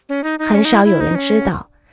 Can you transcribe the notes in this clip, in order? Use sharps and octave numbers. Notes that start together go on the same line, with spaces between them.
C#4
D#4
D#4
C#4
D#4
E4
E4
D#4
C#4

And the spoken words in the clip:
很少有人知道。